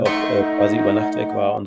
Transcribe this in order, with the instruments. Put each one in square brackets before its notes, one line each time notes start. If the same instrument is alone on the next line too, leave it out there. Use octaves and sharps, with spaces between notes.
[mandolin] A3 C6 C#6 [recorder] D#4 [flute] D#5 [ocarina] F#5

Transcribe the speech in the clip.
halt auch äh, quasi über Nacht weg war und